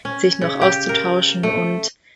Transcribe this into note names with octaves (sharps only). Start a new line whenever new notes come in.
C#4
C#3
G4
A#4
A3